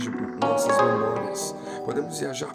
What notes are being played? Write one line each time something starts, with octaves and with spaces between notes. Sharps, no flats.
F2
D#3 A#3 C#4
G3 C#5
G#4 C5
F2
G3
D#3
G3
A#2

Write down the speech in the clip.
de nossas memórias. Podemos viajar